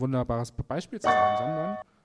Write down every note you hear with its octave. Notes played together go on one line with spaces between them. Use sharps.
D#5 F#5 C#6 A6